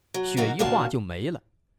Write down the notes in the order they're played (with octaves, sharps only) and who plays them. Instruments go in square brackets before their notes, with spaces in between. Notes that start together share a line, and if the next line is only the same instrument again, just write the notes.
[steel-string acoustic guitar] F#3
C#3 F#3 A#3 D#4 F#4
D#2 A#2 D4 F#4 F5 A5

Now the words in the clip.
雪一化就没了，